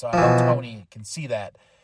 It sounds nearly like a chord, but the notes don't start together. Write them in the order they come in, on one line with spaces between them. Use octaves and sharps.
F3 E3 B2